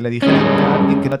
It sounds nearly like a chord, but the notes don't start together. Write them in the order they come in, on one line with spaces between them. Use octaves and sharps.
C#4 G#3 G3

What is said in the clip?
le dijeran a alguien que no